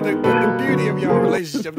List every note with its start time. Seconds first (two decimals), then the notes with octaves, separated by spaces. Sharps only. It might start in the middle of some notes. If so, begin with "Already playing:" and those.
Already playing: D#3 G#3 B3
0.24 B2 G3 A#3 A4 B4
0.67 D3 F#3 B3
1.09 C#3 F#3 A#3 G#4 A#4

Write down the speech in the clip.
the, the, the beauty of your relationship.